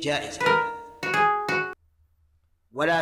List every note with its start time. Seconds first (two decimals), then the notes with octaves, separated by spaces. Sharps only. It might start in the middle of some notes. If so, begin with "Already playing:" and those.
0.40 B4
0.46 A#4
1.03 F#4
1.14 G#4
1.48 F#4